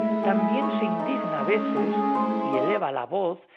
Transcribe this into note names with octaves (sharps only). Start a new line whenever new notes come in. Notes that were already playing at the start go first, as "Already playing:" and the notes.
Already playing: G#3 A3 E4 E5
G#3 G#4
A3 C#5
G#3 D#4
C#4 D#4
G#4
E4 C5
D#5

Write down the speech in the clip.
también se indigna a veces y eleva la voz